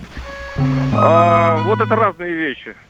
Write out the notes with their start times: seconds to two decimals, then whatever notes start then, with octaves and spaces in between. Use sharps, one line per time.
0.23 C#5
0.56 D#1 C#3 C4
0.92 A2 G#3 B3 D#6
1.56 B4